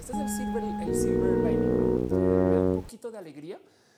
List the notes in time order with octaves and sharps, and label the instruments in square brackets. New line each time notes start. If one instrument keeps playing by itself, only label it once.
[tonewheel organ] G#3 G#5
[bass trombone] B1 [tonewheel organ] A#3 F#4 A#4
[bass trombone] F#2 [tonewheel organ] F4 F#4 A#4